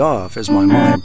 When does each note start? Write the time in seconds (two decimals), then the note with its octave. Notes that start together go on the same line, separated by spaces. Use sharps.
0.48 D4
0.70 B2 F#3 A#3 C#4 D4